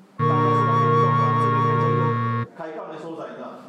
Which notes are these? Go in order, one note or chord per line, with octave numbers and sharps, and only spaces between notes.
A#2 D3 A#4 C#6